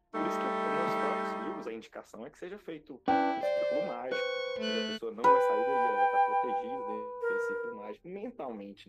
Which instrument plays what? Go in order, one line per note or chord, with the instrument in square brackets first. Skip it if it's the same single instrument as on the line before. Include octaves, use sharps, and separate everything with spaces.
[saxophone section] G3 A3 D#4
[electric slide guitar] C#4 D4 B4 [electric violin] E4 [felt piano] G5
[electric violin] C5 [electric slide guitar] D5
[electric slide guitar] B4 C5 [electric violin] C#6
[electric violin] A3 F#6
[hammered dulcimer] B4 [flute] G5
[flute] A#4